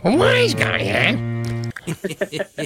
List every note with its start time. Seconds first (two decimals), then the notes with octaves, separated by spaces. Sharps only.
0.13 A#2
0.51 A2
0.89 A#2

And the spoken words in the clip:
A wise guy, huh?